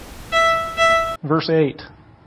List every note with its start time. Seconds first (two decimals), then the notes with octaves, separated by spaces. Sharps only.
0.33 E5
0.78 E5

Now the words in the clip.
Verse 8